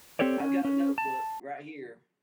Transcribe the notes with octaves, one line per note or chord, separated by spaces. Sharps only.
C4 G4 A4 C#5 D5
C#4
C#4
A5